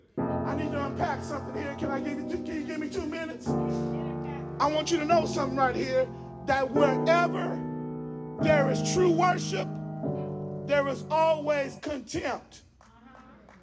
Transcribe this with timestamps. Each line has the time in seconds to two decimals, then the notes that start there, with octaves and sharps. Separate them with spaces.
0.17 F#1 F2 C3 F3
1.81 B2 G3 C4 D#4
3.46 D#2 D3 F3
5.10 D2 C3 F3
6.75 D#3 F#3 B3 E4 A4
8.38 A#1 G#2 D#3
10.03 G2 D3 F#3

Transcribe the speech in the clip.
I need to unpack something here. Can I give you can you give me two minutes? I want you to know something right here that wherever there is true worship, there is always contempt.